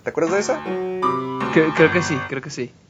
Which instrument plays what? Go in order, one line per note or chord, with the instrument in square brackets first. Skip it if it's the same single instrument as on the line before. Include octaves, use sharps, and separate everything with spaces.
[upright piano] D2
F#3
C3 B5 D6
D2
G1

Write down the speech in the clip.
¿Te acuerdas de esa? Creo, creo que sí, creo que sí.